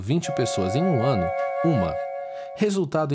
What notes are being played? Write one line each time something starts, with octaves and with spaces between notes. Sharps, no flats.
C#5 F5 F#5